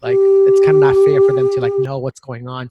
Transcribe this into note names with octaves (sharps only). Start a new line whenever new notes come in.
G4